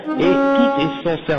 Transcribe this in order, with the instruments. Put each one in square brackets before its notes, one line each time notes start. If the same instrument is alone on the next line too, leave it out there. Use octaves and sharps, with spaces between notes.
[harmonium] D#4
C4
C#4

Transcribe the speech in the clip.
et tout est, son,